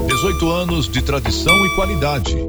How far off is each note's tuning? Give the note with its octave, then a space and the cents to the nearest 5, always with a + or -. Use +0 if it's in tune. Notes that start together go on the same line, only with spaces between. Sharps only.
D6 +10
D6 -35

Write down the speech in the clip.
18 anos de tradição e qualidade.